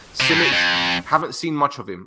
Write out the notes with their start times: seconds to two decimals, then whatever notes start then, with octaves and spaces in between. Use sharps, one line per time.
0.20 C3
0.31 G2
0.42 C#3
0.52 F2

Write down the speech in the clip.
Simic, haven't seen much of him.